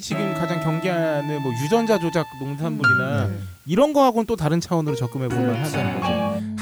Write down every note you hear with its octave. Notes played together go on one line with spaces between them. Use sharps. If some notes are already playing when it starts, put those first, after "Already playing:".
D#3 C#4 E4 E5 A5
A5
F6
A#4
C#3 F#4
A2 F4
A1 B2 C#4 F#5
F#2 A#3 D5 G5 G#5 C#6